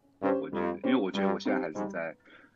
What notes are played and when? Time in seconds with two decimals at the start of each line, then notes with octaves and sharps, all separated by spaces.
0.22 G2 C#4 G4 C5
0.53 F2 G3
0.84 C#4 G4 C5
1.14 G2 G3
1.45 C4 D#4 G4
1.75 G#2 G3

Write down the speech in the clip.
我觉得，因为我觉得我现在还是在，